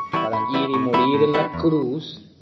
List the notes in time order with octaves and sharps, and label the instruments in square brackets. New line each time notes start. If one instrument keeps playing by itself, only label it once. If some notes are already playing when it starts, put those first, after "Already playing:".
Already playing: [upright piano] C#6
[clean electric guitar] E3 G3 B3 E4 [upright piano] C#6
[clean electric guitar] A2 [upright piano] B5
[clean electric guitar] E3 G3 B3 E4
[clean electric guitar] A2 [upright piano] C#6
[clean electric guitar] E3 G3 B3 E4 [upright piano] B5
[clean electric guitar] A2
E3 G3 B3 E4
E2